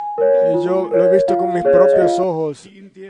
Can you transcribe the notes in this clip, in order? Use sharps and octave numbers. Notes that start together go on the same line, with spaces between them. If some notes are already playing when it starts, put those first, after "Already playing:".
Already playing: G#5
A#4 C#5
F4
A#4 C#5
F4 F5
G#4 C#5
D#5
F4 F5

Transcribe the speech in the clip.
Y yo lo he visto con mis propios ojos.